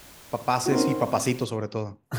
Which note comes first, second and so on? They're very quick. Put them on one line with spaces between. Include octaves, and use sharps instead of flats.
F#4 D#4 C4 A#4 C#4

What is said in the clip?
papaces y papacitos sobre todo.